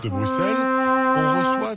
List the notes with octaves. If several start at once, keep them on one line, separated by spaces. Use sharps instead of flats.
C4